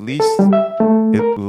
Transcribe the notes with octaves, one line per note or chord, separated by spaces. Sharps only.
A4
G3
E5
A3
A#4